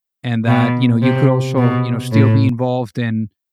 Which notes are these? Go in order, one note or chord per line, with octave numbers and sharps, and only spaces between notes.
B2
C3
B2
A2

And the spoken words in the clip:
and that, you know, you could also, you know, still be involved and